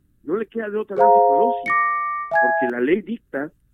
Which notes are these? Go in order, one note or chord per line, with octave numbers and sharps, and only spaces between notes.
G#4 C5 F5 A#5
D6 A#6 C#7
E5 G#5 G#6